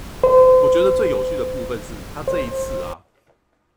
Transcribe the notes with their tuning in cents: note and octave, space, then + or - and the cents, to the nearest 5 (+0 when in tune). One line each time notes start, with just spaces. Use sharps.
C5 -35
C5 +25